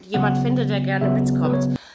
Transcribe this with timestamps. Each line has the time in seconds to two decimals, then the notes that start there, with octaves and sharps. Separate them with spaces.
0.14 C#3 F#3 B3 F#5
1.01 C#3 F#3 B3 E5
1.45 B4
1.53 C#5